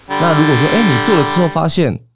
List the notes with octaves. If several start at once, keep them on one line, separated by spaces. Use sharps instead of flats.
D3 G3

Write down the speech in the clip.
那如果说，哎，你做了之后发现，